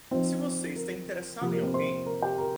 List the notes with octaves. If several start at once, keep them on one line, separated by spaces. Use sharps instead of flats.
F3 C4 D#4 C5
A#4
C3 F3 A#3 F4 G4
A#4
C4 C5
C5 C6
A#4 A#5
G4 G5
A#4 A#5